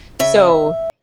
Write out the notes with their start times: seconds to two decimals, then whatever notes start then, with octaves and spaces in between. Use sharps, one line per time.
0.19 C#3 E5